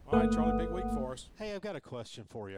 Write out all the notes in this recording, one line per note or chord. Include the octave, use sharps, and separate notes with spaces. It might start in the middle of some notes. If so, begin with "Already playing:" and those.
G1 A3 A#3 B4 F#5 D#6